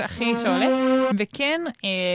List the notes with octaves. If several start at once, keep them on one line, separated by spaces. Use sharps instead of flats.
A#3
C4